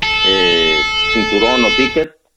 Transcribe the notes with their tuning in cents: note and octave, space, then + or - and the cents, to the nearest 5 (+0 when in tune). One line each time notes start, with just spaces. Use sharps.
A4 -20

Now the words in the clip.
eh, cinturón o ticket.